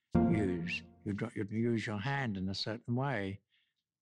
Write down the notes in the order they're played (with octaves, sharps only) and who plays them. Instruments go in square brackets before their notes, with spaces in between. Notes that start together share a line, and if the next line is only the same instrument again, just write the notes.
[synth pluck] F2 F3 A#3